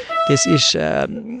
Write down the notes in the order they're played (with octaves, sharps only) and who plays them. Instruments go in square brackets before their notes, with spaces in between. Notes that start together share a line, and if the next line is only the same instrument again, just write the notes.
[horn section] E5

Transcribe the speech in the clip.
Das ist äh,